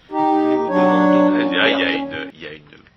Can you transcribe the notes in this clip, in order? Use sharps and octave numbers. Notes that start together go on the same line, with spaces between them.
D#4 G4
F#3 D4 C#5
C#4